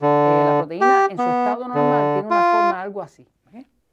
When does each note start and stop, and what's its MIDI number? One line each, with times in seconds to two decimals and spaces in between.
0.02 0.60 50
0.81 1.06 67
1.18 1.53 59
1.75 2.19 50
2.31 2.70 65